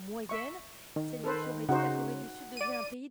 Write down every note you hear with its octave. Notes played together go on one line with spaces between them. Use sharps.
E5 C#6
D#3
A4 B4 C5
C#3 D#4 F#4 C5 F#5
D5 D#7